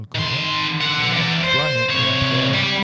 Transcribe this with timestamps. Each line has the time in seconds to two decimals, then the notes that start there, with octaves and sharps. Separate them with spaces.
0.15 D#3 C6
0.81 D3 F#5
1.12 E3 D5
1.44 C5
1.90 C2 C#5
2.54 G3